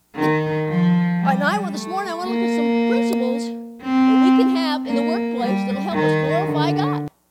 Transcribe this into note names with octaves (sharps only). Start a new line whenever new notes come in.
D#3
F3
G3
A3
A#3
C4
A#3
G3
D#3
D3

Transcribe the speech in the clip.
Now I, want this morning I want to look at some principles that we can have in the workplace that'll help us glorify God